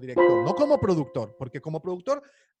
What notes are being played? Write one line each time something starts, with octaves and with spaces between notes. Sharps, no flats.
F4 C5 B5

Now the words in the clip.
director, no como productor, porque como productor,